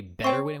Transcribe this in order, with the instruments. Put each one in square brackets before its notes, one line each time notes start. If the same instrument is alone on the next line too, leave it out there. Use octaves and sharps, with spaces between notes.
[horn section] C4 [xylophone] C#5 G5 C#6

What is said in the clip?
better when it